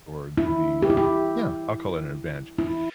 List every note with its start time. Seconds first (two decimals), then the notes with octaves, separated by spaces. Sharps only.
0.38 E4
0.82 G4
0.90 E4
0.97 G4
2.58 E4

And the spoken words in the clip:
or the um yeah i'll call it an advantage